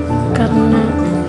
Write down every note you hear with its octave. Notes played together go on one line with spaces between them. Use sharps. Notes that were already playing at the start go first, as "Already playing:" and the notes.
Already playing: D4
A#2
F2
D3
D3 D4
G#3 C4
D#2 D4
F3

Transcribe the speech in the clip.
karena